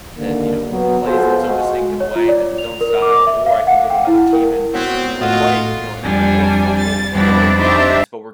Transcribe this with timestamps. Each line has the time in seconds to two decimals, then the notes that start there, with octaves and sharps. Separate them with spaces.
0.17 D#2 D3 A#3
0.69 F#3 B3
1.05 B3 F4 F#4 G#4 A4 C5
1.47 G#3 F#4
2.00 C#5
2.15 F4
2.28 D5
2.58 F7
2.81 A#4
3.02 D6
3.27 E5
3.46 F5
3.67 F#5
3.90 G5
4.07 E4
4.33 A#4
4.74 G#3 B3 C4 F#4 C#5 F#5
5.21 A2 F4 F#4 A4 D#5 D#6
6.02 F2 G3 D4 G#5
6.78 A6
7.12 F2 G3 B3 C4 D4 E4
7.58 D4 D#4 G4 C5 E5